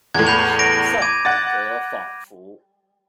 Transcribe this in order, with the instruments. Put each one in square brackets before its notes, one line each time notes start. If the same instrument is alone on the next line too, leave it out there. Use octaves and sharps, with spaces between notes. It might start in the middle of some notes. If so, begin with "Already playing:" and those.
[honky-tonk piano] E2 A2 [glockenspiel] G#6
[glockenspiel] B5 G6 F7
A#6 D7
D7
D6 G#6 D#7
[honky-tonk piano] F#5 A6